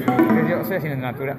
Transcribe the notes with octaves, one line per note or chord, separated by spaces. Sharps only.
B3
E4
A3